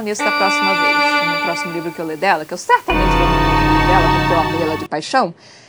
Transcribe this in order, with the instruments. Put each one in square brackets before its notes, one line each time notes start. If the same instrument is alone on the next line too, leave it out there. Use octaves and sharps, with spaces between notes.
[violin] D4 D7
[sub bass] F1 [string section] G2 F#4 A5 [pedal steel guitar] C#3 F3 B4 [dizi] D#4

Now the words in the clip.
nisso da próxima vez. No próximo livro que eu ler dela, que eu certamente vou ler um outro livro dela, porque eu amei ela de paixão.